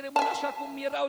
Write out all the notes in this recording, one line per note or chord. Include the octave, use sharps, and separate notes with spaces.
E5 G#5 A5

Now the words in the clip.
rămân așa cum erau